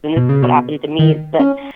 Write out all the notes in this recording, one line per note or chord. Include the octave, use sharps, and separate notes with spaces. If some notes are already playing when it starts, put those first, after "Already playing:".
B2
C#3
B2
D#3
C#4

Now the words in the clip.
And this is what happened to me: is that